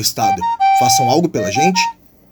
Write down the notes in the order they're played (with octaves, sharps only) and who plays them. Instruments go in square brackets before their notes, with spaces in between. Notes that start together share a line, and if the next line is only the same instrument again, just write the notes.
[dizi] G5
A#5
G5
D#5
G5
A#5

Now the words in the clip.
Estado façam algo pela gente?